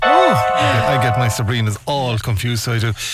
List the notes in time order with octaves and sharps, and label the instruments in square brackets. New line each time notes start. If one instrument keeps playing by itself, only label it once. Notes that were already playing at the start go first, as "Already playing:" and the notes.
[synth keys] C5 D#5 E5 F#5 A5 C#6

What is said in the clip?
Oh, I get my Sabrina's all confused, so I do.